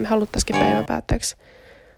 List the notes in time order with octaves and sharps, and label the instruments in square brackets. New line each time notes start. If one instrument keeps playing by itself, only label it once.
[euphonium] G2 [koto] D3 C#5 D5 [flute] G#5